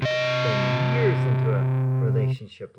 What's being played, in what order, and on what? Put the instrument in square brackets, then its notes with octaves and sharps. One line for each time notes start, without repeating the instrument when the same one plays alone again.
[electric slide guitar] C3 D#5